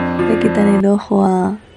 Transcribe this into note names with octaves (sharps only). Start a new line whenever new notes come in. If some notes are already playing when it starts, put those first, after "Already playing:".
Already playing: F2 D4
F3
F3